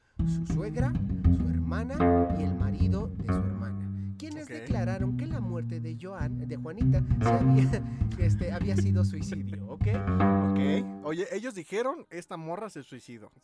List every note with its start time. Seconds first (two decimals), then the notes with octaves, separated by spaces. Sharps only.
0.19 E3
0.50 D#3
0.79 B2
0.95 G2
1.09 F#2
1.24 F2
1.40 E2
1.94 E2
2.00 F2
2.30 F#2
2.60 G2
2.80 F#2
3.00 F#2
3.19 G2
3.28 F#2
3.35 G2
4.70 A#2
5.00 B2
5.30 A#2
6.20 B2
6.81 C3
6.95 B2
7.10 A#2
7.21 A2
7.25 A#2
7.41 C3
7.71 A#2
8.01 A2
8.21 G#2
8.41 G2
8.61 G2
9.20 G2
9.81 G#2
9.94 G2
10.07 F#2
10.20 G2